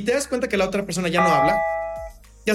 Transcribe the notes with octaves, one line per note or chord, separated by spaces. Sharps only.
E5 G#5 D6